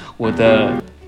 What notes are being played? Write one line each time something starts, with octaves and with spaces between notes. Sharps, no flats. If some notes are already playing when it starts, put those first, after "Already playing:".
E2
B2 G#3 F4 G4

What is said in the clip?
我的